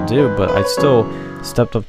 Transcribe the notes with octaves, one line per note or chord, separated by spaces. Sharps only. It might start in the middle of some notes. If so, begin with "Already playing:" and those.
Already playing: A#1 G#2 D#3
B4
B4
C#5
B4
F#2 C#3 E3 B3 C#5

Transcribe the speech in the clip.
do. But I still stepped up